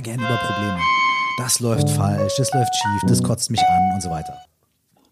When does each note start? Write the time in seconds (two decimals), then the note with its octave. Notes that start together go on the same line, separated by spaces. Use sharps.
0.19 C5 F5
0.77 C6 C#7
1.74 G#2 D3
2.18 C#5
2.52 F#5
2.81 A#5 F#6
3.03 F#2 B2
3.58 F#5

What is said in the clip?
gern über Probleme. Das läuft falsch, das läuft schief, das kotzt mich an und so weiter.